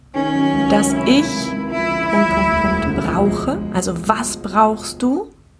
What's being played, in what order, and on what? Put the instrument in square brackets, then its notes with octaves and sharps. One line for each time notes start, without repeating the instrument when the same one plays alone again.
[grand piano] D#3 [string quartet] C#4
[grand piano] F#3
C#2
F#3
[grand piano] C3 [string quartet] E4
[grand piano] C3
C#2
C#2
[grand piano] F3 [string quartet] E4
[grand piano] D3
[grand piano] F3 [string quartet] E4
[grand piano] D2
E1
E1
D3
F3
G#3